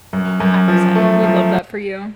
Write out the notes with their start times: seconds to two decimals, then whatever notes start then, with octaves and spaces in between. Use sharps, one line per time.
0.13 F#2
0.40 F#2
0.68 F3
0.96 A3
1.23 F3